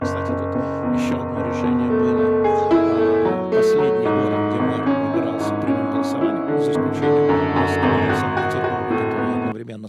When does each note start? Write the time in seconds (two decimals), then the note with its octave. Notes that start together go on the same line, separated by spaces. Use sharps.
0.01 F#1
0.28 F#1
0.55 F#1
0.82 E2
1.09 F#1
1.36 F#1
1.63 B2
1.90 A3
2.17 A3
2.44 G#4
2.71 E4
2.98 A3
3.25 F#3
3.52 A3
3.78 F#3
4.05 G#2
4.32 G#2
4.59 G#1
4.86 C#4
5.13 E4
5.40 G#2
5.67 C#4
5.95 C#4
6.21 E4
6.48 D3
6.75 G#1
7.02 D3
7.29 F#2
7.56 F#2
7.83 G#1
8.09 F#4
8.37 F#4
8.64 F#4
8.90 A2
9.18 B3